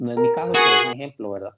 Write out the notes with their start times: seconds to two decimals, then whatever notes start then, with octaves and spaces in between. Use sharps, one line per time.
0.17 A#4
0.55 F#4 G#4 B4